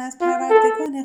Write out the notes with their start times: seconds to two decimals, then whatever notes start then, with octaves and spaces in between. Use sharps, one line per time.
0.21 F4
0.50 A4